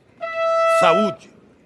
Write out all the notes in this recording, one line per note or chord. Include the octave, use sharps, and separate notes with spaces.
E5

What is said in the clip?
saúde